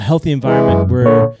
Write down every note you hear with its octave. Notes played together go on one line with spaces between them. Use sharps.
E3 G#3
F#2
A#2 D3 C#5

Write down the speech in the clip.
healthy environment where